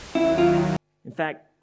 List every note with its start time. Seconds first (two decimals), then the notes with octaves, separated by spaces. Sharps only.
0.15 D#2 D#3 F#3 E4
0.38 F4